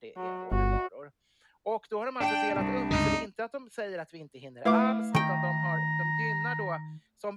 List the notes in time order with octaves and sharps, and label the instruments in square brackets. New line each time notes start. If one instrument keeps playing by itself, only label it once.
[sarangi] F#3
[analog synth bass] G1 [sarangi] F#4
[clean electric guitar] D4 [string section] G5
[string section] C2
[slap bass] C#2 G2 D3 [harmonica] D#4
[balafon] A3 B4 [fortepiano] E4 F5 D6
[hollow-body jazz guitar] D#3 G5 [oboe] A#5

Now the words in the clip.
det är ordervaror. Och då har de alltså delat upp, så det är inte att de säger att vi inte hinner alls, utan de, har, de gynnar då som